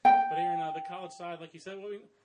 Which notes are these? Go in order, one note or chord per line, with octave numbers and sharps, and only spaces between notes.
G5